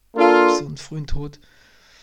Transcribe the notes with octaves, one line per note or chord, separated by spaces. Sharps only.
A#3 D4 F4 A4